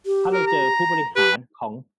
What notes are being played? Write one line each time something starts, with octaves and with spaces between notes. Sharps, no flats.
G4
A#4
A#5
G4 B4